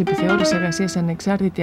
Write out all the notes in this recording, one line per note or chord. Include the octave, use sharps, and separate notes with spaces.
G4
D#4
F4
D#4
E4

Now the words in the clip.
επιθεώρησης εργασίας σε ανεξάρτητη